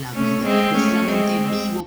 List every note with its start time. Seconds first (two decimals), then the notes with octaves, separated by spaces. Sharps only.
0.14 A3 C#4
0.44 G#3 C4
0.75 A3 C#4
1.07 G#3 C4